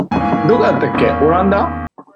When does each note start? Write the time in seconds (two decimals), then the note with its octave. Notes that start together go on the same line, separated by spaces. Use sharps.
0.11 G#2 E3 A#3 C#4 G#5
0.53 B5
0.93 E2 D#3 A#3 C#4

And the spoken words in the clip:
どこだったっけオランダ